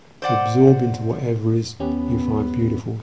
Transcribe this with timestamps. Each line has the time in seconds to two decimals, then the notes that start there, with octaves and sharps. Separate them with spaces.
0.22 C5 D5 F#5
1.80 D#2 B3 C#4 G4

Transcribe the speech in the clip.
absorb into whatever is you find beautiful,